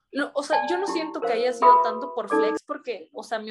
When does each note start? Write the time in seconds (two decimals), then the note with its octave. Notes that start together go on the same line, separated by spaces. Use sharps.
0.52 D5 G#5 A5
0.88 E4 G4
1.22 A#4 C5 F5
1.62 F#4 G#4 B4 E5 B5 D#6
2.30 D#4 A4 D5 D6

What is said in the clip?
o sea, yo no siento que haya sido tanto por flex porque, o sea, mi